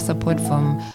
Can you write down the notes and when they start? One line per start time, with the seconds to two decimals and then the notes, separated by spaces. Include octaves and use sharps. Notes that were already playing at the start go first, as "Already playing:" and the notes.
Already playing: A2 E3
0.29 A2 E3 E5
0.45 F#5
0.61 G#5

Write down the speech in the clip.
support from